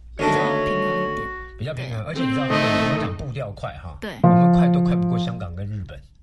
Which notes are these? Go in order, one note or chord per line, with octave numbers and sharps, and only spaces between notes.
D2 D#3 A3 F#4 C#5 A5
C4
A2 D#3 A3 D#5
F3